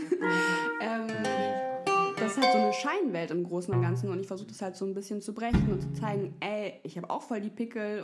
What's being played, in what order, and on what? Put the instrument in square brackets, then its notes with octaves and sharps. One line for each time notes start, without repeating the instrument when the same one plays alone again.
[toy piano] D#4 F4 F#4 [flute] A#4
[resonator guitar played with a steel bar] A3
C4
G4
G3
[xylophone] C5 F#5 [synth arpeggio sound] C6
[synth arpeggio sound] B2
[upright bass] C#3 E3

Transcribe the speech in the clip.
ähm, Nee, denke ich auch nicht. das ist halt so eine Scheinwelt im Großen und Ganzen und ich versuche das halt so ein bisschen zu brechen und zu zeigen, ey, ich habe auch voll die Pickel